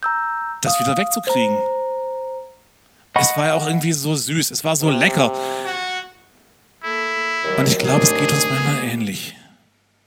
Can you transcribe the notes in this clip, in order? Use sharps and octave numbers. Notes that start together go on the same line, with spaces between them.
A#5 E6 G6
F5 D#6
C5 A#5
D#5 F#5 B5 C#6
C3
F#4
A#3 E4 A4
D#2 D#3 F#3 G3
A2 C4 D4 G#4
A3 B3 G4